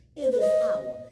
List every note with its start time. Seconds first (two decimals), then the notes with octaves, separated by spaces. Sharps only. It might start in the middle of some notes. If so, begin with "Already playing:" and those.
0.22 C5
0.31 B4
0.40 D#5